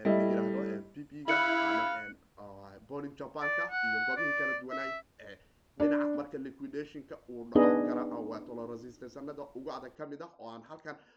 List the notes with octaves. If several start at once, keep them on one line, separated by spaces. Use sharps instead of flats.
G3 A3 E4 D#5
E4 F5 B5 F#6 C#7 F#7
D5
F#5
D5
E5
D4
B3 D4 D#4 G#4 B4 D#5